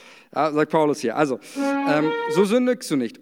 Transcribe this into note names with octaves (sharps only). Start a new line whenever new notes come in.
C#4
A#4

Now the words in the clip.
Ja, sagt Paulus hier. Also, ähm, so sündigst du nicht.